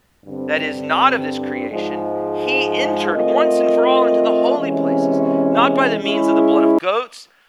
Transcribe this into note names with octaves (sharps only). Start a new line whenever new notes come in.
G2 D3 G3 C4
G#2 F3 G#3
A3 C4 F4 A#4 D#5
C3 E3 G#3 C#4
G#3 C#4 E4 G#4